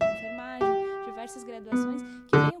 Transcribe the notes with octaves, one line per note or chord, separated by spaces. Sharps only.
E5
G4
B3
D3